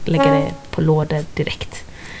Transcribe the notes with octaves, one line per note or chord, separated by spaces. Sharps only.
C#4